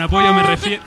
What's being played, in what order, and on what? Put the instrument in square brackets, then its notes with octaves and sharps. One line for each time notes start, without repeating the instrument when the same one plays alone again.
[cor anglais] G4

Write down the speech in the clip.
apoyo me refiero,